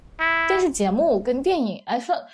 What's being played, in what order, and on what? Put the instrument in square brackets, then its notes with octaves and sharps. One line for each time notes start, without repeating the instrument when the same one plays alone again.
[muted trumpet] E4